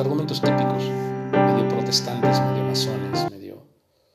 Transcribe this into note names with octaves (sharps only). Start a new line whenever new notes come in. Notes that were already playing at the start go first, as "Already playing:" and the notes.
Already playing: C3 G3
C3 G3 D4 G4
C3 G3 D4 G4
C3 G3 D4 G4
D#3 F4